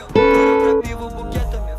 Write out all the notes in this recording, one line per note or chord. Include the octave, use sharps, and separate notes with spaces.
C#4 A4 B4